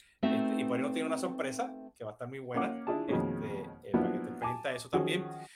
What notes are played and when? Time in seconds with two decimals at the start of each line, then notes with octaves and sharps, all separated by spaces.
0.23 A3 B3 C4 D#4 F#4 E5
2.55 A#3 C#4 F5 F#5 D6
2.87 D4 E4 F4 G#4 A5
3.08 F2 B2 D#3 G#3 A#3 C#4
3.94 F3 F#3 A#3 B3 D4 E4
4.42 G#5 A5 D6
4.93 D#3 F3 F#3 C#4 F#4 G#4